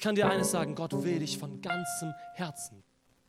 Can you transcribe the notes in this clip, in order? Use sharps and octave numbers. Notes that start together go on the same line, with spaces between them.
C#2 G3 A3 B4 C#5
C#3 G3
F5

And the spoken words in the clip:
kann dir eines sagen, Gott will dich von ganzem Herzen.